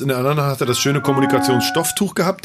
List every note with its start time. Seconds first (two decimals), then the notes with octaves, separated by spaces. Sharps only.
0.64 C4
0.84 F5
1.02 C#4 C#6
1.24 F#5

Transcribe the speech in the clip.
in der anderen hat er das schöne Kommunikationsstofftuch gehabt.